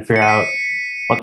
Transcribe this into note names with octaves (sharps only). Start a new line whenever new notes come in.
C#7
D#7
B6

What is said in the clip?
figure out what